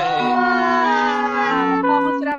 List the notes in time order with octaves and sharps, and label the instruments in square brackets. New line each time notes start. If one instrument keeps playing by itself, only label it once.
[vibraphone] B3 [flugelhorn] F#4
[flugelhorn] G#4
[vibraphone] C#4 [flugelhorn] A4
[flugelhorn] B4